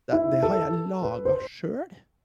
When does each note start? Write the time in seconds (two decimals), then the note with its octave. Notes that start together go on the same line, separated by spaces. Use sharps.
0.13 E4
0.43 A4
1.02 B4
1.25 C5